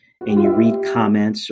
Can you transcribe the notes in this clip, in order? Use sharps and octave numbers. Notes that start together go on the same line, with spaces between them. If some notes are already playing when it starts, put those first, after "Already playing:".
F#4
G4
F4
E5
G4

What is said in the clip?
and you read comments